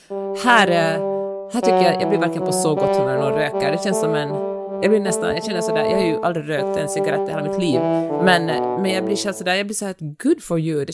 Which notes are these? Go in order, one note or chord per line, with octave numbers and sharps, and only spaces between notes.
G3
G3
F#3
E3
F#3
G3
A3
G3
A3
G3
G3
A3
A3
G3
G3
G3
E3
D3
B2
A2